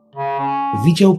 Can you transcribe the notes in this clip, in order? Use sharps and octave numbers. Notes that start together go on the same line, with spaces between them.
C#3
C#4